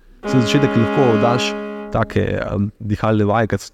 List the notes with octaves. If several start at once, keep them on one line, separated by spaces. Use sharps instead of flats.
G#3 C#4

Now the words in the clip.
Se za začetek lahko daš take um, dihalne vaje, ki